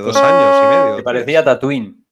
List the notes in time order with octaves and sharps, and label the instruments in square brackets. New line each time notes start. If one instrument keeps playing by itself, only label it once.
[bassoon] C#4